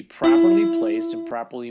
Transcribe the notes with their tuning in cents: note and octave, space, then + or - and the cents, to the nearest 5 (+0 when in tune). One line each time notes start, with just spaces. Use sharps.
E4 +20